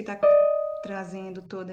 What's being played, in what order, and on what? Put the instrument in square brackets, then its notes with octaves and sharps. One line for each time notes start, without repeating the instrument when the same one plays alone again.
[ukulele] D5 D#5